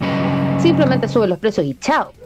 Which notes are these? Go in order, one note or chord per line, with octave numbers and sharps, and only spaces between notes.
G2 C#3 F#3 C#4 B4 D#5